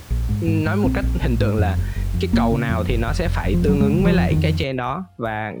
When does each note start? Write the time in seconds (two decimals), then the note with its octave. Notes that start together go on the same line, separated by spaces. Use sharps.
0.10 A#1
0.29 G#2
0.47 G#2
0.65 G#2
0.84 A#1 C4
1.03 A#1
1.21 A#1
1.40 G#2
1.58 F2
1.77 F#1
1.96 F#1
2.14 F2
2.33 F#1 A#3
2.51 C#3
2.69 F2
2.88 F#1
3.07 F1
3.25 F1
3.44 F1
3.54 F3
3.62 F2
3.68 F#3
3.80 C#3 G#3
3.99 F1
4.05 F3
4.18 F2
4.31 D#3
4.36 F2